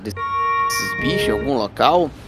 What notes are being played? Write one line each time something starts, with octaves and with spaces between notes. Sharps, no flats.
A#4 C#6
C#2 G#3 D4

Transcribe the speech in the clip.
desses desses bichos em algum local?